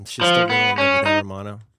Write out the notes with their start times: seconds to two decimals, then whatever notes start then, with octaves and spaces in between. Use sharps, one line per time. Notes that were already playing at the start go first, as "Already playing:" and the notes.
0.22 F3
0.50 B3
0.78 C#4
1.06 D#4